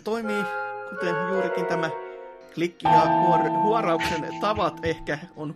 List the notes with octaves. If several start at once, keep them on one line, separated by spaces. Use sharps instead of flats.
G#4 C5 G#5 F6
A4 C#5 C#6 F#6
A#4 B4 F5
F#4 A#4 C5 E5
E3 A#3 G5 A5